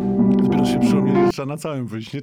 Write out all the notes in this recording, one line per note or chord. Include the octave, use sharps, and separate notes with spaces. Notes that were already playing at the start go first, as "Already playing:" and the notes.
Already playing: C2 B2 G3 G4
B2 G3
C2
B2 G3
F4